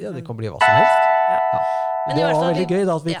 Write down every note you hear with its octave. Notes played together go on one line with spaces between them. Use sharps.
E5 F#5 A5 B5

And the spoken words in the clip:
Ja, det kan bli hva som helst. Ja. Ja. Men det var veldig vi- gøy da at vi ja.